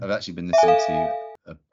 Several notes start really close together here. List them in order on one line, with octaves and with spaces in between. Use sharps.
E5 G#5 A4 F5